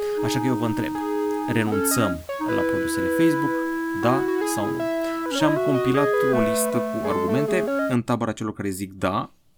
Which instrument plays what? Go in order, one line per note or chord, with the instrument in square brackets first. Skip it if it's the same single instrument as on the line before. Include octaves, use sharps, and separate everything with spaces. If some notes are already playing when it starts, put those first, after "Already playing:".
Already playing: [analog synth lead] G#4
[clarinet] D#4
[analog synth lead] G#4
[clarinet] B3
[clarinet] C#4 [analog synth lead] A4
[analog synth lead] D#5
C#5
[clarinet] D#4
[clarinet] E4 [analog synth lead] B4
[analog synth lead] F#4
F#4
G#4
E5
B4
[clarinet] C#4
[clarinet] D#4 [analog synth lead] C#5
[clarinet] E4 [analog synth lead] D#5
[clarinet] F#4 [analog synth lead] E5
[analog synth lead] D#5
[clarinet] G#4 [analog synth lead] D#5
[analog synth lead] B4
[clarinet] A3
A3
[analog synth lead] G#4
[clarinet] G#3 [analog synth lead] A4
[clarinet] A3 [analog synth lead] A4
[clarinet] A3 [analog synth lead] G#4
[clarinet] C#4 [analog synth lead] C#5
[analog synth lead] D#5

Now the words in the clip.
Așa că eu vă întreb, renunțăm la produsele Facebook, da sau nu? Și am compilat o listă cu argumente în tabăra celor care zic da,